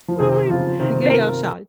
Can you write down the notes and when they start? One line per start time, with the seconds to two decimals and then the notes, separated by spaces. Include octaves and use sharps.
0.08 F3
0.20 C3 D#3 C4
0.49 C#3 F3 F4
0.80 C3 D#3 C4
1.10 A#4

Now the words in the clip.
Oui, oui.